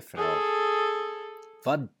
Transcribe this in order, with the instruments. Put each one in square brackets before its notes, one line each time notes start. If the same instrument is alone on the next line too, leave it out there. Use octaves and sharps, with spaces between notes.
[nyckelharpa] G#4 A4